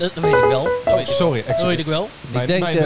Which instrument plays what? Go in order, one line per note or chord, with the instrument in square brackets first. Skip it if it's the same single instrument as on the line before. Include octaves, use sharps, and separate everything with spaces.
[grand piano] G#4
B4
G#4
B4
E5
C#5
E5